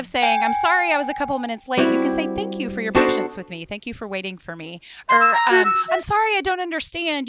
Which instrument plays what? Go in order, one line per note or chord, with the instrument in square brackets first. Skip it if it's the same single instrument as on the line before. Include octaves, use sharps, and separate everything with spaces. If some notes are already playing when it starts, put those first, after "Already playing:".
[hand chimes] G5 G#5
[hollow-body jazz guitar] G3 C4 E4 F#4
B3 D4 F#4 A4 C5
[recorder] C6
E6
A#5
F#4
E6
E5